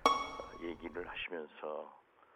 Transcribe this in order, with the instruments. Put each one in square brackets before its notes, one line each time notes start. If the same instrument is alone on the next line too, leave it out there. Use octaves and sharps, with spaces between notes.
[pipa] C#6